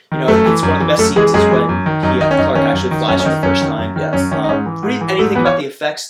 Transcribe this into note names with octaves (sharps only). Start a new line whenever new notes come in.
D#3
F#2 A3 A4
E3
F#2
E3
F#2 A3 A4
E3 G#3 G#4
F#2 G#3 G#4
E3
F#2
D#3
F#2 D#4
D#3 D#4
C#4
F#2 D#4
D#3 C#4
F#2
D#3
F#2 C#4
C#4
D#3 D#4
F#2 C#4
D#3
F#2
D#3
F#2 C#4
D#3 C#4
D#4
G#2 C#4
E3
G#2
E3
G#2 A3 A4
E3 B3 B4
C#5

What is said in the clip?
You know, it's one of the best scenes is when he Clark actually flies for the first time. yes, Um, what do you, anything about the effects?